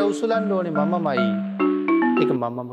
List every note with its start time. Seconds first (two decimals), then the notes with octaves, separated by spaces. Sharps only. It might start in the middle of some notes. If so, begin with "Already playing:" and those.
Already playing: D4 A4
0.34 G3
0.75 G3
1.17 G3
1.60 D4 F#4
1.88 E4
2.02 B3
2.17 F#4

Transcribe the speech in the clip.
උසුලන් ඕනේ මම මයි එක මම්මම